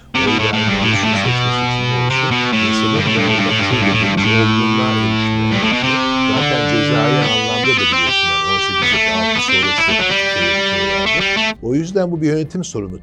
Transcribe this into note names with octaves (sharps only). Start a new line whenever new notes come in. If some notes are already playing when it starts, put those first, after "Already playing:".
C3
B2
A2
A2
G2
A2
G2
A2
G2
B2
C3
B2
A2
G2
A2
G2
A2
G2
A2
G2
A2
G2
A2
G2
G2
A2
G2
A2
B2
C3
D3
B3
C4
B3
C4
G4
B3
A3
B3
C4
D4
E4
A3
F#3
G3
A3
G3
A3